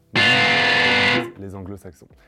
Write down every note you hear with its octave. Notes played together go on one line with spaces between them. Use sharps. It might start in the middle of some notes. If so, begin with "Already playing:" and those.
B3 F4